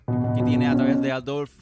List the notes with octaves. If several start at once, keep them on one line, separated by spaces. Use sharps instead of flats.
B2
B2
B2
B2
C#4